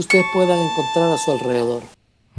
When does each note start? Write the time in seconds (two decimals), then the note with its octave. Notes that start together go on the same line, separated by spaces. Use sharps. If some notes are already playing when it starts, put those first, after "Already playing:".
0.10 A5 C#6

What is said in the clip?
ustedes puedan encontrar a su alrededor.